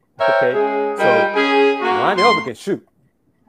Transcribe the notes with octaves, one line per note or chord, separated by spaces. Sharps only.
A#4 C5 C#5 E5 G5
G#3 C#4 G#4
G3 F4 A#4 D#5 G5
C#4 G#4
A#3 F#4
F#2 A3 C6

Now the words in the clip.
Okay, so Ryan Elvin can shoot.